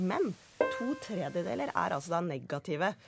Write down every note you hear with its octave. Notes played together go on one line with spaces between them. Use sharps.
C5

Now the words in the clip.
Men to tredjedeler er altså da negative